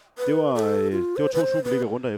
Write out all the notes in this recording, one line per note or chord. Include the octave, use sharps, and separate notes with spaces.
B4
A4
F4
C5
B4
C5
B4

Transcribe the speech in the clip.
Det var, øh, det var to Superliga-runder.